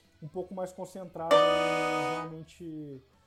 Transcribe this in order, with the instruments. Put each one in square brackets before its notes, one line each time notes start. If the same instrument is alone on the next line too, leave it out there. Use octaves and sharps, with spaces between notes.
[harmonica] B3 D#4 [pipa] D5